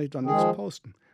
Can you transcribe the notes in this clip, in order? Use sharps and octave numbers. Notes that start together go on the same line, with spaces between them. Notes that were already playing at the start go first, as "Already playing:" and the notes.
D#3 F3 G#3 G#4